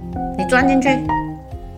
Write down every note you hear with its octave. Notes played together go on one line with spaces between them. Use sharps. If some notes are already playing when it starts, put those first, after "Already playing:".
Already playing: F3
C4 F#5
F3 G#5
D#4 F#5
D#3 G#5
A#5